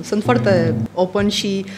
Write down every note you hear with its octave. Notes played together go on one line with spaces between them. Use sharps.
B2
A2
G#2
A2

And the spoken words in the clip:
Sunt foarte open și...